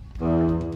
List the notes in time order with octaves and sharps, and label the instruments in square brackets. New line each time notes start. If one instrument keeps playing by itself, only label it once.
[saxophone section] E2